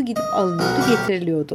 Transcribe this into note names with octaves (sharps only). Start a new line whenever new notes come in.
D#5
B1 F#4 A#4
G4 A#4 D5 C#6